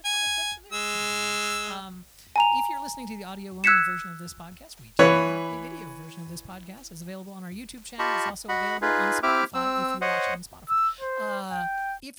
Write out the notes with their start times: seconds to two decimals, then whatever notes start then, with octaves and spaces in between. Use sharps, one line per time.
0.05 G#5
0.72 G#3 E6
2.36 G#5 A#5 F7
3.64 E6 F#6 G#6 B6 C#7 E7
4.99 E3 B4 C#5
7.99 F4 G4 D#5 A5 B5 C#6
8.49 F#4 D#5 F#5 B5
8.82 D#4 F4 G#4 B4
9.23 C4 E4 G4 E5 D6 F6
9.54 C4 E6
10.01 C5 C#5 D#5 F#5
10.70 E6
11.01 C5
11.52 G5